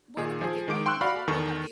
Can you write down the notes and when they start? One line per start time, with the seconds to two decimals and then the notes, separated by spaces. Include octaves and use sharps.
0.17 A#2 D#3 G#4
0.41 F3 G#4
0.68 D#3 G#3 D6 D7
0.86 G5 C6 C#6 E6 F#6
1.01 F#4 D5 F5 B5 C#6 F6
1.27 E2 D#3 A4 C#6